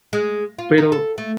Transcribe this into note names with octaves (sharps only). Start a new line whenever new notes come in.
G#3
F4
D#4
A4
A3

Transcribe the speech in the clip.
Pero